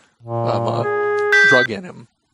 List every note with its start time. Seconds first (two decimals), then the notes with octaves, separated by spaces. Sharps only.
0.22 A#2
0.84 G#4
1.32 G6 B6